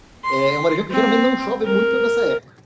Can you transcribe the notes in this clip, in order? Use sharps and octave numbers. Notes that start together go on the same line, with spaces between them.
C6
C4
A#4